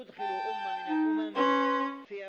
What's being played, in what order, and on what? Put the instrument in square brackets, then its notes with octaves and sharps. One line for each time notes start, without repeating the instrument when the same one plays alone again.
[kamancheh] G5 A5
[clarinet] D#4
[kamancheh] C#4 [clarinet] B4 [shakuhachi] C6